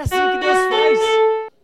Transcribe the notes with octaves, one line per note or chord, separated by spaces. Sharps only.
F#4
F#4
A4
A4